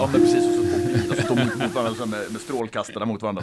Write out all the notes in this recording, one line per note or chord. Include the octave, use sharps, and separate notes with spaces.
D#4 F4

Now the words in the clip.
ja. men precis. Och så två bilar som står mot, mot varandra så med, med strålkastarna mot varandra.